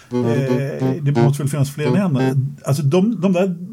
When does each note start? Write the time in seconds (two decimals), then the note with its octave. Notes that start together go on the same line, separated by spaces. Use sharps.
0.13 B2
0.23 A#2
0.35 B2
0.47 B2
0.81 C3
1.16 A#2
1.85 B2
2.19 C3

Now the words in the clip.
eh, det måste väl finnas fler än en. Alltså de, de där